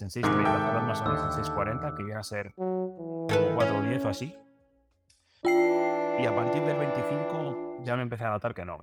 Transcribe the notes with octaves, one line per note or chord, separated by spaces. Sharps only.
A#1 G#2 C3 D#3 D6 F#6
A4 E5 G5
D#2 D3 E6
F#3
E3
D#3 A4 B4
C#4
E3 D4 F4 G5 C7